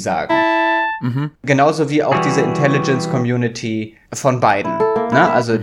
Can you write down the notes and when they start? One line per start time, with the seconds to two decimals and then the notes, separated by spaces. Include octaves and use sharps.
0.30 E4 A5
2.12 E3 G3 E4 F#4 G#4
4.64 E4
4.80 A4
4.96 A#3
5.12 E4
5.27 E5